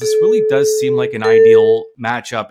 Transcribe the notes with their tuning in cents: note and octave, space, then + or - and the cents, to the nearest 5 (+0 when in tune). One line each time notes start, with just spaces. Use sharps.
A4 -30
A4 +30